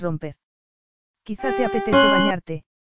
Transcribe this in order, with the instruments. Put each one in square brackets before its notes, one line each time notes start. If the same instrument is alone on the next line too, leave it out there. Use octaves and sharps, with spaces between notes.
[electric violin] G4
[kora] C#4 [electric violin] C6 F#6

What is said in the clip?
romper. Quizá te apetece bañarte,